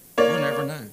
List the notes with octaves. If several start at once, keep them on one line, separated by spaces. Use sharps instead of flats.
A#3 C#5 D5